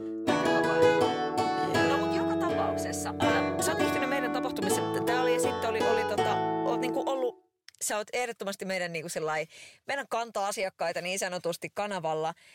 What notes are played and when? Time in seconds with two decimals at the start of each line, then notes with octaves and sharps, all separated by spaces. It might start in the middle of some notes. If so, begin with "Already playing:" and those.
Already playing: A2
0.27 E2 C#3 E3 D4 F#4
0.45 E4 G#4
0.64 G#4 B4
0.82 G#4 B4
1.01 E2 D3 F#4 A4
1.38 F#4 A4
1.74 F#2 E3 E4 G#4
2.49 F#2 D3
3.22 F#2 C#3 E3 D4 F#4
3.59 F#4
3.69 G#4
3.79 D4 F#4
3.97 E2 D3
4.62 G#4
4.69 A2 E3 F#4 A4
5.07 G#4 B4
5.43 F#2 D3 F#4 A4
5.80 G#4 B4
6.18 A2 E3 F#4 A4